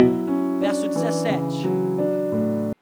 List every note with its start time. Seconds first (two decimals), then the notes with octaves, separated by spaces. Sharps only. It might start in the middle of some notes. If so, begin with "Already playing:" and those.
Already playing: B2 F#3 E4
0.27 C#4
0.61 D4
0.96 E3
1.29 C#3
1.64 F#3
1.98 D4
2.32 A2